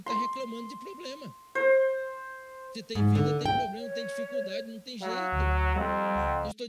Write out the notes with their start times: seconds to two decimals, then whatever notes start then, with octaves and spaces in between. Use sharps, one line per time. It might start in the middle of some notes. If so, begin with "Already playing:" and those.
0.06 C6
1.55 C5
2.95 G#2
3.15 D3
3.46 G5
3.78 C#5
5.02 F#3 F5
5.32 D2
5.76 F2 G3
6.15 C#2 F#5 G5